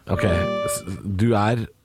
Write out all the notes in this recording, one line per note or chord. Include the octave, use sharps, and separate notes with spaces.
A#2 G3 D5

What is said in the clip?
Ok, du er